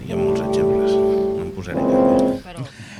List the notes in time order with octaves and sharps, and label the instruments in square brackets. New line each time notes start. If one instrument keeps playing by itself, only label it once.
[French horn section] A2 G3 A3 G4
A#2 C#3 E3 G#3 C4